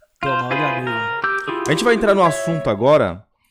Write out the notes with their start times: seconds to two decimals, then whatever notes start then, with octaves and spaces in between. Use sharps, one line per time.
0.23 F4 C5
0.51 E4 F4 G#4 B4 C5
0.87 A#4
1.24 G4 D6 E6 G6
1.48 E4 F4 G4 G#4
2.26 C#5 E5